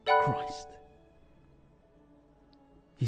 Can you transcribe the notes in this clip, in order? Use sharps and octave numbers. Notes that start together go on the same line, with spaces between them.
A4 D5 F#5 G5 B5 F#6